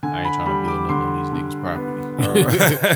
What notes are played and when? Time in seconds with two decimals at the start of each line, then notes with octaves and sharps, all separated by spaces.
0.03 D3 G#5
0.24 B5
0.46 G3 B5
0.68 D6
0.89 D3 C6
1.33 D3
1.75 B3
2.18 D3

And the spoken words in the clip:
I ain't trying to build nothing on these niggas' property.